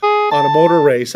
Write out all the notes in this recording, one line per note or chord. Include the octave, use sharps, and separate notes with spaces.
G#4
A5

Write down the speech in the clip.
on a motor race.